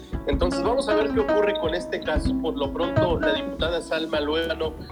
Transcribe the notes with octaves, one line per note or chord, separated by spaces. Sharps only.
C#4
C#4
C4
C#4
D#4
C#4
C4
C#4
D#4
C#4
C#4
C4
C#4
D#4
C#4
D#4
C#4
C#4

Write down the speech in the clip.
Entonces vamos a ver qué ocurre con este caso. Por lo pronto, la diputada Salma Luégano